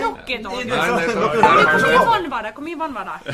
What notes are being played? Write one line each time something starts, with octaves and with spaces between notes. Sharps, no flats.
A5
D6
D#6
F6
G6